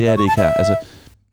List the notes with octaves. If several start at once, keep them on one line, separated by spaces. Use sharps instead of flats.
E5
C#6
A5
E5